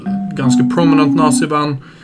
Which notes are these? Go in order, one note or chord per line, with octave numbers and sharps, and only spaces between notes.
G3
B3
C#4
B3